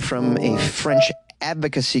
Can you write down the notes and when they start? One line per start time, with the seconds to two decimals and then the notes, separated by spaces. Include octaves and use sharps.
0.14 D3 G3 A#3
0.52 D#5
0.90 E5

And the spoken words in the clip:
from a French advocacy